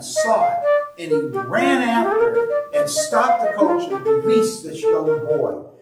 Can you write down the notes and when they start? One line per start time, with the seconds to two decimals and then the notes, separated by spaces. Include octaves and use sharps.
0.16 D#5
0.40 F5
0.62 D5
1.10 A#4
1.33 G4
1.56 F4
1.97 F4
2.04 G4
2.12 A4
2.19 A#4
2.34 A#4
2.50 D5
2.73 D5
2.96 D#5
3.11 D5
3.28 F5
3.43 D#5
3.60 D#4
3.66 F4
3.90 G4
4.05 A4
4.21 A4
4.83 A4
5.06 A#4
5.29 A#4